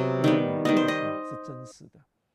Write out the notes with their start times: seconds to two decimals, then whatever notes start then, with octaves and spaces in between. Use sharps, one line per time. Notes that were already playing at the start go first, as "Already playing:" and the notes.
Already playing: C3 F#3 B3
0.24 D#3 G3 B3
0.65 D#3 G3 B3 D#5
0.77 C5
0.88 D#5